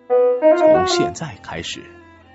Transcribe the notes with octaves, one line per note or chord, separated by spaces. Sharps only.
B3
D#4
F4
D#4
F#4
F4